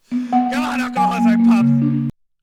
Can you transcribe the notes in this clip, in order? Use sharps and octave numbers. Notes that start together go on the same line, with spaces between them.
B3
B3 F#5
B3
B3
F#3 G#5
A#3
A#3
C#3
D4